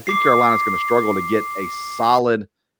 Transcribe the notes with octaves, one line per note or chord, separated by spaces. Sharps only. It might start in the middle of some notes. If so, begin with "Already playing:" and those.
D6 C7